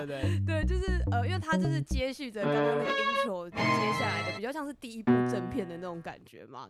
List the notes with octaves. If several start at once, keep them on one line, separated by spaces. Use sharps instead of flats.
G2
B1
B1
G2
F#3
C#3
B1
D3
C#5
A2 C3 D#3 G#5 C6 C#7
G#2 E5 C7
B2